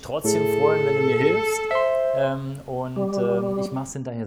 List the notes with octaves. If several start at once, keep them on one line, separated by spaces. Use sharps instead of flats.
A2 G#4 A4
C5 E5 C6
G3